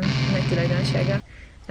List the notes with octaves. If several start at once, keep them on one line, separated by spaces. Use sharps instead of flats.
D2 C3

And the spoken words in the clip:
nagy tulajdonsága,